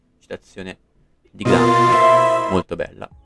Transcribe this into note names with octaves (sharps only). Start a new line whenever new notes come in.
B2 A#3 F4 D#5 C6 A6
E4 C5 E5